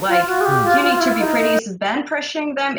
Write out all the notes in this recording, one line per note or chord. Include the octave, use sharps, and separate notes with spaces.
F4
F#4
G#4
G4
F4
F4
F4
E4
D#4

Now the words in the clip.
Like Hmm. you need to be pretty. Is the band pressuring them?